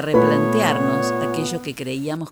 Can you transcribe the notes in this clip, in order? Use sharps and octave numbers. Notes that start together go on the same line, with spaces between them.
A#2 A3 B3 B4 C#5 B5